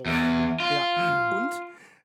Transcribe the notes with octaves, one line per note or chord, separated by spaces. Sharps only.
E2
F4